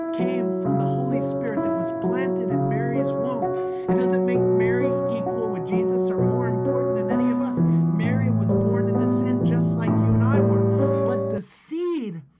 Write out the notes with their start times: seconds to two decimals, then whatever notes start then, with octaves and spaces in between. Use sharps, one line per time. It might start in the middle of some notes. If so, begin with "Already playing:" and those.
Already playing: E4
0.19 F#3
0.65 C#3
1.11 C#4
1.57 E4
2.04 F#3
2.50 C#3
2.95 C#4
3.42 F#4
3.88 F#3
4.34 B2
4.80 C#4
5.26 F#4
5.72 F#3
6.18 B2
6.65 C#4
7.10 B3
7.57 E3
8.03 A2
8.49 G3
8.95 B3
9.41 E3
9.87 A2
10.33 G3
10.79 C#4